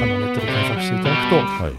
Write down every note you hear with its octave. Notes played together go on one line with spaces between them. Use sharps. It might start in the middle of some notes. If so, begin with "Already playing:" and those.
Already playing: B3
A3
C3 G3
F#3
B2 G3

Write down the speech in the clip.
あのネットで検索していただくと、はい。